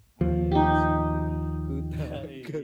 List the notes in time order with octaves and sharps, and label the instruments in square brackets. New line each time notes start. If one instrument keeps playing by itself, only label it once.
[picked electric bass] D#2 F3
[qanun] D#4 G4